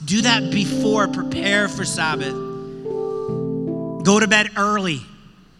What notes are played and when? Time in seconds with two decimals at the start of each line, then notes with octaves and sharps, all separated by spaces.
0.19 D3 G3 C4
0.58 D4
0.72 C4
0.83 D4
1.36 E4
1.74 C3 E3 A3
2.13 G4
2.85 A4
2.90 G4
3.28 C3 E3 A3
3.67 E4